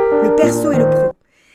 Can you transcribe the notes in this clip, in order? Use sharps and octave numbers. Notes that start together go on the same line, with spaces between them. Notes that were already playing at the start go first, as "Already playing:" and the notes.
Already playing: G4 A#4
D4
A#2
D5
D#3 C5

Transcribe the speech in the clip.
le perso et le pro.